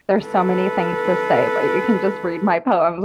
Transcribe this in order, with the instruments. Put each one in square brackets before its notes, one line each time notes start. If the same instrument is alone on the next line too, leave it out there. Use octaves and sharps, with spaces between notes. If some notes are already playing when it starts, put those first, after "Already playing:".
[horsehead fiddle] A4 B4